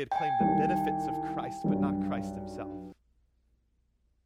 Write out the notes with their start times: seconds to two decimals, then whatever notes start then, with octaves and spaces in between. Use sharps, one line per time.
0.12 G5 G#5
0.41 C2 D#3
1.64 B1 G2